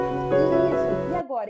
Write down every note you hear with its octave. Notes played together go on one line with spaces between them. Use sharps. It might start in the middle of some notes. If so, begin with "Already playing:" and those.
Already playing: C#3 F#4 B4
C#3
F#3 G#4 C#5
C#3 E5
C#3 B4 E5
F#3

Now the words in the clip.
E, e isso? E agora?